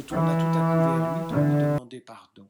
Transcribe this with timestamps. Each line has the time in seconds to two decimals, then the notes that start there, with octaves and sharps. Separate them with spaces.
0.11 E3
1.32 D3